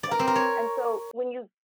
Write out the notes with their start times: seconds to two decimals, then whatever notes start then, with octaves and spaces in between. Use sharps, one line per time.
0.03 D5
0.11 A#4
0.19 C4
0.27 A#4
0.35 C#5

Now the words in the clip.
them. And so when you